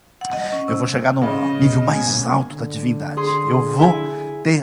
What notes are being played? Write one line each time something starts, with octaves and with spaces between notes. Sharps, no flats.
F#5
D#5
C#4
C3
C#3 D#5
B2
G#3 B3 G#5
B2 A#3 C#4
D3
G#4 C6
E4 G#5